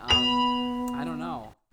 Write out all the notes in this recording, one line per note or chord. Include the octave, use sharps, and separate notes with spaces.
B3 B5 F7